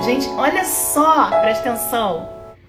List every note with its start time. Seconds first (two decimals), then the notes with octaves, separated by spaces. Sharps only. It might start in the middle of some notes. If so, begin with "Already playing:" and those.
Already playing: B2 A3 C#4 G#5 B5
1.32 E5 G#5